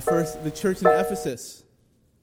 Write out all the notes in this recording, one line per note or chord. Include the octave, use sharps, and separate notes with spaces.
A#4 D#5 F#5
A#4 D#5 F#5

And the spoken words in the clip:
first, the church in Ephesus